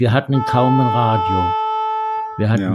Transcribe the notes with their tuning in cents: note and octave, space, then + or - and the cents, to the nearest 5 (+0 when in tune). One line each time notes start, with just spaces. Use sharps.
A4 -15